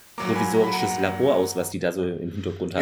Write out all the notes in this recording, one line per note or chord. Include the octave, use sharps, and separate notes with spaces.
A#2 F#3 A#3 A#5 D6
G#5 B5
A#5
B5
F#5 A#5